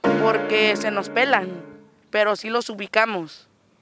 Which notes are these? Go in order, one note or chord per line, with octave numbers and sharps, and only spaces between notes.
D3 G#3 A#3 C#4 F4 A#4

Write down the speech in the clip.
porque se nos pelan, pero sí los ubicamos.